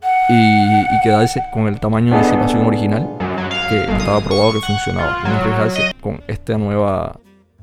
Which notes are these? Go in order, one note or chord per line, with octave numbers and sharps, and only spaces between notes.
F#5
B3 D4 G#4 A4 D#5
F#2
F#3
F5
G1
D#6
C#6
F#5
F4
F#3
D#5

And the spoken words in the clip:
y, quedarse con el tamaño de disipación original que estaba probado que funcionaba y no arriesgarse con esta nueva